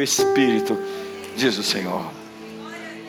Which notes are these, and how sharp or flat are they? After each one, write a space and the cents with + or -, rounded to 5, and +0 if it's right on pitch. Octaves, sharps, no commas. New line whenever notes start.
G4 +0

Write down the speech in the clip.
espírito, diz o Senhor.